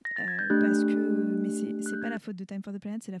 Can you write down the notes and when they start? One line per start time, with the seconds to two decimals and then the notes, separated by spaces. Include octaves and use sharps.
0.05 A#6
0.16 A6
0.28 G#6
0.39 G6
0.50 A3 D4 G4 F#6
1.86 F#6
1.93 G6
2.02 G#6